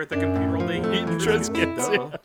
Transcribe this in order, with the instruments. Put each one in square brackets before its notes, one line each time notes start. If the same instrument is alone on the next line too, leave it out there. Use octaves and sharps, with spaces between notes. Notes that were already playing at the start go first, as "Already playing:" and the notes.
[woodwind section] F#2 [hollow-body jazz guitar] D4
[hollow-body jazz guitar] A2
F3
[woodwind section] E2
[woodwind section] F2 [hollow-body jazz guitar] A3
[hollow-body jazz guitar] E3
[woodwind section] E2
[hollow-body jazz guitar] A3
[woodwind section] F#2
[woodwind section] F2 [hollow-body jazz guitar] E4
[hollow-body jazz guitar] B3